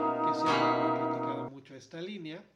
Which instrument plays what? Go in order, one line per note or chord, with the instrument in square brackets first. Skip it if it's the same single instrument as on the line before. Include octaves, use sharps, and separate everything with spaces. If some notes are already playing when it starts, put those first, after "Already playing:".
Already playing: [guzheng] B2 A#3 C#4 E4 [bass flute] D#4
[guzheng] B2 A#3 C#4 E4 G4